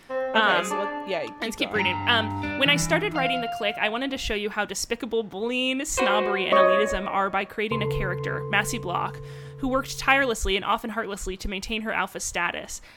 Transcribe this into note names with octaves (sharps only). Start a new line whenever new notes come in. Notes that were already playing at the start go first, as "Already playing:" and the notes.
C4
G#4
D4
G2 A#5
D4
E3
F5
F#4 B4 C5
C#5 D#5 C#6
D#2 C#3 A4 B4 C6